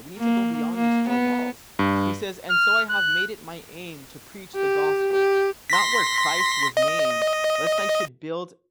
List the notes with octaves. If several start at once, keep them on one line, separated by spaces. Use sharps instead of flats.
A#3
A#3
B3
G2
F6
F#6
G4
G4
C6 A#6 B6
D#5